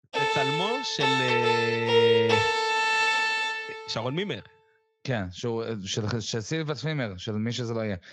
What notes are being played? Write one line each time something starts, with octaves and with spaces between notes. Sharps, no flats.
A4
A4
A4
A#4
A4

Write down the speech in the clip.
בצלמו של אה, שרון מימר. כן, שהוא, אה, של, של סילבס מימר, של מי שזה לא יהיה.